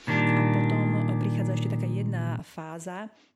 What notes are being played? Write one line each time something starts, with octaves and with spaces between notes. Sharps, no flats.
A#2 D#3 G3 D4